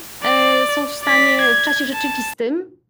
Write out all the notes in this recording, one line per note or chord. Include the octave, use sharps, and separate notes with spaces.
D5
D5 B6
G#6
A5